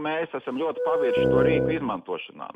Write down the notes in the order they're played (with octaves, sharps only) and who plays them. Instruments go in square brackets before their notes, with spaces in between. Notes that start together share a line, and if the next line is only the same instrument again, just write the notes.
[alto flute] B4
[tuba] C2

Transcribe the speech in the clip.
mēs esam ļoti pavirši to rīku izmantošanā.